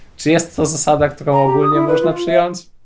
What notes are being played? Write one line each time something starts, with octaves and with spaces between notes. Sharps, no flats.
A#5
G4
D#6
E4
B4
F4
E5